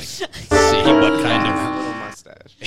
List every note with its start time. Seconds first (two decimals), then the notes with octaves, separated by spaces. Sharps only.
0.51 E2 D4 G4 A4
0.85 C#4 D#4 E4 A#4
1.30 C2